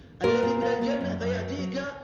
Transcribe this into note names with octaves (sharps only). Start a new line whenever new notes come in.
A#2 A#4
A#2
A#3
A#2
F#2
F#2
F#3
F#3